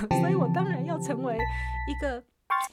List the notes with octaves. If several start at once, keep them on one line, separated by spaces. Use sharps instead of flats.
C#3 E3 F3 C4 G4 A5
B1 A5 B6
G5 C6 C#6 F6 A6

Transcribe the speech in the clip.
所以我当然要成为一个